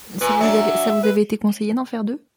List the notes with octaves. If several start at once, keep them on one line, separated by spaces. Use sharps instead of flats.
A#2 B4
F#3 D4 E5
B4